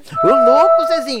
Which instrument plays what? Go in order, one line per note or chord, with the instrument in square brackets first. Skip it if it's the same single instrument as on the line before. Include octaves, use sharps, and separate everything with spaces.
[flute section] E5 E6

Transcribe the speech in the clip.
O louco, Cezinho.